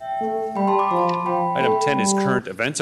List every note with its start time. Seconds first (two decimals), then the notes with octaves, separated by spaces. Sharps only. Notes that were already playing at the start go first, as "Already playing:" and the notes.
Already playing: E5 G5
0.21 A3
0.56 G3 G5 B5
0.68 A5 C6
0.79 B5 D6
0.90 F3 A5 C6
1.26 F3 G5 B5
1.61 A3 G5 B5
1.95 G3